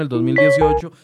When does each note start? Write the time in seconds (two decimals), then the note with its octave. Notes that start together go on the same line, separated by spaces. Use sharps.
0.15 E4
0.36 C#5 B6
0.61 B1 A#4 G#5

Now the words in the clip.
el 2018